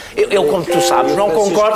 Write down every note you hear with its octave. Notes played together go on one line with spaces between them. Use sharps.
F4 C5 G5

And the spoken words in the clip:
Eu, eu como tu sabes, não concordo.